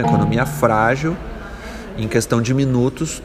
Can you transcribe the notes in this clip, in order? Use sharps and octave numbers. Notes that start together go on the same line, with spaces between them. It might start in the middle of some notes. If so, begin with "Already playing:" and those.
D3 E3 A#3 G#5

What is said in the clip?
economia frágil, em questão de minutos